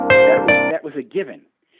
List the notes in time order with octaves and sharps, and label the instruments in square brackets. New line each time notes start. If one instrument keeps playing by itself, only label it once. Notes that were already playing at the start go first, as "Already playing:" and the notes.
Already playing: [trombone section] C2 C3 A#3 D4
[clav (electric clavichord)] C5
D5